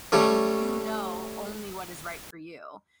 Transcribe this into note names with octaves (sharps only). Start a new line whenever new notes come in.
G3 A3 C#4